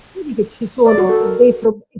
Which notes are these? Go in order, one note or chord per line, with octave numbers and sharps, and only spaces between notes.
D5
F#4
A4
A#4